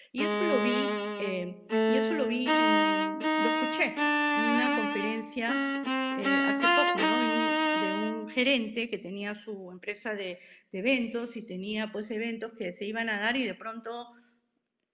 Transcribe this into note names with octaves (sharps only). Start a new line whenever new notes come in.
G#3
A3
D#4
D#4
D4
C#4
C4
C#4
F4
D#4